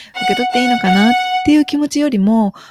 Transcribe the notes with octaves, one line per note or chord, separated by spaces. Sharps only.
F#5
F#5
F#5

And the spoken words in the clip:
受け取っていいのかなっていう気持ちよりも、